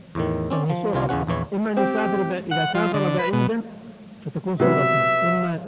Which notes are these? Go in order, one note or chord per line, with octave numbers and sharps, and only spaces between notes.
E2 A2 D#3
C4 C#4 D5
F3
C2 C3 F4 G#5
E2 C#3 C#4 F#5
A#1 E2 E3 C#5
C4 G4
F#5
F3
D3
B4
B2
C3 F#3 B3 E5